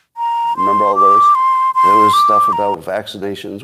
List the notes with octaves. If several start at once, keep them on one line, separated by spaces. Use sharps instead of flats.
A#5
C6
D6
C6
C6
D6
A#5